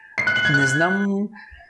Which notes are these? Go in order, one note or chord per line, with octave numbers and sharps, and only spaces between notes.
C7
F#6
F#7
G#6
F#6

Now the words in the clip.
Не знам